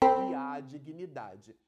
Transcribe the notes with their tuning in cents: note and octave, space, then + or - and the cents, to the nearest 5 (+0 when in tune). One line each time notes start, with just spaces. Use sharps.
C4 +0 A#4 -45 B5 +0